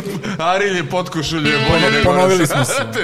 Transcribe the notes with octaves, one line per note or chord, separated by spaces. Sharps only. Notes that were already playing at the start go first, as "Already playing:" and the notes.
A3